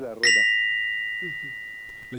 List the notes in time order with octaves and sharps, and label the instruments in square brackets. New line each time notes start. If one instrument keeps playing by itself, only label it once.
[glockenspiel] A#6 B6 F7